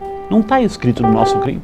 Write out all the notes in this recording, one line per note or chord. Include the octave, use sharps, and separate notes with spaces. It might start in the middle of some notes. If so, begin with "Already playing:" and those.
Already playing: G4
G4
G4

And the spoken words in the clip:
Não está escrito no nosso creio.